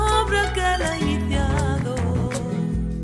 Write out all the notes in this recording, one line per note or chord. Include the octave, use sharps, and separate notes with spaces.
B4
F#5
G6
C#6
B1
C#3
F2
B1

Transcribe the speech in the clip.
obra que ha iniciado.